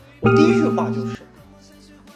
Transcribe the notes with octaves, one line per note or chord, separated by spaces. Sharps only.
A#2 A3 A#3 G4 D#6 F6